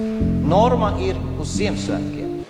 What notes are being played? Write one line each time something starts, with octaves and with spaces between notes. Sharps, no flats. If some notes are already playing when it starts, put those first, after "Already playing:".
Already playing: A3
F1
F2
F1
C3
G2
D3
F4